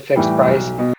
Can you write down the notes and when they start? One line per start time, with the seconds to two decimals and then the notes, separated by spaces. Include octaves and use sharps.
0.16 A2 E3 G3
0.47 B1
0.78 B2